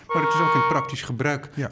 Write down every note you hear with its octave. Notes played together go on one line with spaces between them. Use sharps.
A#4 C#6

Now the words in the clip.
maar het is ook in praktisch gebruik Ja.